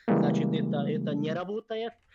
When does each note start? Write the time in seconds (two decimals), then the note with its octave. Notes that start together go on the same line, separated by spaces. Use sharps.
0.08 C#3 E3 G3 G#3 A#3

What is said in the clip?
значит, это, это не работает.